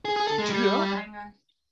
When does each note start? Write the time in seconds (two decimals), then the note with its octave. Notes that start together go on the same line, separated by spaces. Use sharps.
0.05 G#4
0.16 G#4
0.27 A4
0.39 G#3
0.50 G3